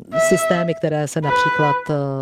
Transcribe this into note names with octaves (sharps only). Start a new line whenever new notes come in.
E5
B4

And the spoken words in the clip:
systémy, které se například eh,